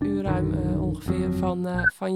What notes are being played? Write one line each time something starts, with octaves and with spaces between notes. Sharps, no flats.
F1 D4
A#1 F#2 D3 D#3
G1 F2 F#3
A#1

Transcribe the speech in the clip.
uur ruim eh, ongeveer van, van